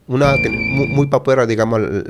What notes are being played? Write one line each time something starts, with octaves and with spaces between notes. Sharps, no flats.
A1 E2 D7